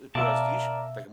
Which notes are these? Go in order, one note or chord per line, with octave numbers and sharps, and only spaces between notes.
B2 A#4 D5 E5 F5 A5 E6